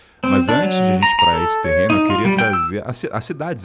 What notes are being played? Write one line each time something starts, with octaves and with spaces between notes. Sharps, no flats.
C4
D4
F#3
A#5
A#5
A4
C#5
D#4
F4
G3
G5
E6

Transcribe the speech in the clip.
Mas antes de a gente ir para esse terreno, eu queria trazer as, as, cidades